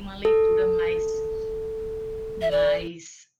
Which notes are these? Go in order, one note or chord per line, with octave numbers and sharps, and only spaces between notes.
A4
E5
D5